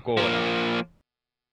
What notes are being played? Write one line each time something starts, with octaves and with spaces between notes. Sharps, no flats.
F3 A#3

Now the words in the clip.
kohdallaan.